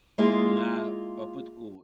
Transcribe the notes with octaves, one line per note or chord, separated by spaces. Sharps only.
G#3 A#3 E4 F4 G#4 D#5